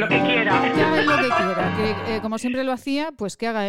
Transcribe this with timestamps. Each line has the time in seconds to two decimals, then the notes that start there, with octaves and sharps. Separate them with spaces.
0.09 F#3 B3 D4 F#4 G4
0.50 A#2 C4 D#6 C#7
0.74 A#2 F#3 D#4
1.07 D6 F6 G6 G#6 D7 E7
1.30 E5 F5 B5 D6
1.60 G1 F2